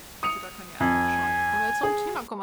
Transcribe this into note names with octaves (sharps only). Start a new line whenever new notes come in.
D#6 C#7 F7
F2 G#5
G#4